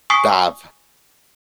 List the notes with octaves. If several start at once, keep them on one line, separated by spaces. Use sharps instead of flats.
G#5 C#6 D#6 B6 C7